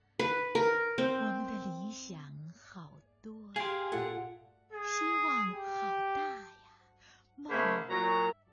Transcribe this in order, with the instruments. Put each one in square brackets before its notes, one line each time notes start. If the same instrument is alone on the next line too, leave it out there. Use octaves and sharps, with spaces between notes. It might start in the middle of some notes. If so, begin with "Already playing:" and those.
[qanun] B4
A#4
C4
[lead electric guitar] G4 G#4 [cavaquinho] F5 [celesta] G#5 C6
[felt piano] A#2 F4 A4 [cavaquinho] F#5
[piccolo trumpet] G#4
G4
[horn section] G#2 C#3 A3 A#3 F5 B5
A#2 F#3 A#5